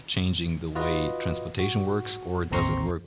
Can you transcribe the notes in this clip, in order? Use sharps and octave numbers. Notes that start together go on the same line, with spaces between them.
F4 F#4 B4 D#5
F#4
A1 D#2 C4 A#5 C6 C#6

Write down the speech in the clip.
changing the way transportation works, or does it work